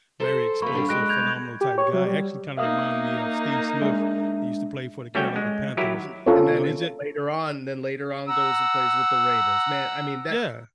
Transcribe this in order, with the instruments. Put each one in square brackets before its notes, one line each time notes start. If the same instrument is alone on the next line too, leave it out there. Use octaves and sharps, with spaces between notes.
[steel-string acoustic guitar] A4 C5 A#5
[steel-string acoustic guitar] A3 A#3 [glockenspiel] B5 C#6
[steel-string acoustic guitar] G2 D3 G3
[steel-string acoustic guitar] G3 G#3 [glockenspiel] F#6 A#6 D7
[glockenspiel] G6 G#6 F7
[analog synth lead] G4
C#5
F#3
G3
[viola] A#3 D#4 [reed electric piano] E5 F5 D#6
[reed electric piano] G#3 D4 E5
[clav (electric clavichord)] G3 A3 C#4 F#4 C#5 G5
G#3
F#3 E4 G4 A#4
[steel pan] C#4 F4 A4 A#4 C#5
[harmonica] F#5 A#5 E6